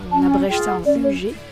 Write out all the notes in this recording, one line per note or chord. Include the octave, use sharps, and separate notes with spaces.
C#4 A5
G#5
F4 G#4 G5
F#5
C#4 D5
C#5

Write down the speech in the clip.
on abrège ça en UG.